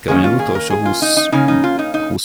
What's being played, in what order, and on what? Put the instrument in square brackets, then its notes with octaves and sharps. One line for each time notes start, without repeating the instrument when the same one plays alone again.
[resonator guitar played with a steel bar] D#3 A#3 C#4 G#4
F4
G#4
A#4
G#4
F4
D#4
D#4
C#3 A#3 C#4 D#4
D#4
F4
D#4
D#4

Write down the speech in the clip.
kell mondjam, az utolsó 20, 20